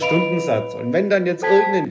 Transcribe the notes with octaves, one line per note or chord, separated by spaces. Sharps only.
B4 D#5 F5 B5 D7 F7
A4 C5 G5 A5 G#6 B6